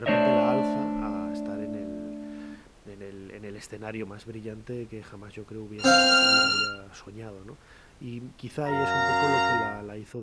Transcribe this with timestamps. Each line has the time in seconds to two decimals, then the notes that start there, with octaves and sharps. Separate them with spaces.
0.06 A3 D4 C5 C#5 D#5 E5
5.84 C4 C5 F5 F6
8.67 F#2 F5 A#5